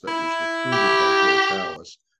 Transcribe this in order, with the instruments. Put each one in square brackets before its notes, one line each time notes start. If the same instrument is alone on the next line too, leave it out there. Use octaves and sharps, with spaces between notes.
[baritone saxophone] E4
[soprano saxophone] G4